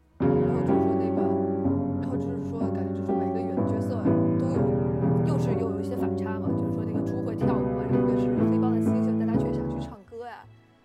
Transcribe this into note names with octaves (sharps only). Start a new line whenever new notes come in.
F#1 E2 C#3 F#3
G2 F#3 C#4 E4 G4
G2 F#3 C#4 E4 G4
G1 F#2 C#3
G1 F#2 C#3
G2 F#3 C#4 G4
G2 F#3 C#4 G4
A1 G2 E3 B3 E4
A1 G2 E3 B3 E4
E1 E2 C#3 G3
E1 E2 C#3 G3
G2 F#3 C#4 F#4
G2 F#3 C#4 F#4
A1 G2 E3 B3
A1 G2 E3 B3
C#2 B2 G3 B3
C#2 B2 G3 B3
A2 E3 A3 E4
A2 E3 A3 E4
D2 C#3 E3 B3